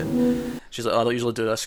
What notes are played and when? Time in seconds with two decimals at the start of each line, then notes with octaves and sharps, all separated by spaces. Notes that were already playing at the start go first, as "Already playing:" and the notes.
Already playing: D#2 C#3 E3 A#3 E4
0.09 B3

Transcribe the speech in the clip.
And she's like, "Oh, I don't usually do this.